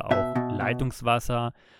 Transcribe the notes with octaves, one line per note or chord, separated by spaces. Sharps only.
B2 E5
B2
B2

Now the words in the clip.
auch Leitungswasser